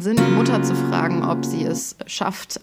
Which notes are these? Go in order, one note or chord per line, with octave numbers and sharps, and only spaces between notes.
C#3 F#3 A#3 B3 F4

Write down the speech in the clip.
Sinn, die Mutter zu fragen, ob sie es schafft,